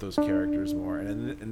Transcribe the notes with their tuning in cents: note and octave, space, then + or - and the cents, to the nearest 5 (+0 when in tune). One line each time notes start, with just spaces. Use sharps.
D4 +15